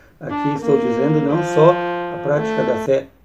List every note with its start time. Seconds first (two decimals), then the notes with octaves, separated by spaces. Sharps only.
0.30 D4
0.60 A#3
1.31 F3
2.38 A3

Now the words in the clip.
aqui estou dizendo não só a prática da fé